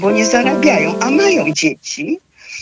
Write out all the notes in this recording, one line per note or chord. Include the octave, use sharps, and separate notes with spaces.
E4 C5
G3
A3
E4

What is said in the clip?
bo nie zarabiają, a mają dzieci,